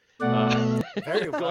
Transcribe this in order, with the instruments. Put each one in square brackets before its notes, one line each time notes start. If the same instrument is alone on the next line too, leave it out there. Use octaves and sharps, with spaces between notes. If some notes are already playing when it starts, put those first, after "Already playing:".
[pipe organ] B2 A3 D5 F#5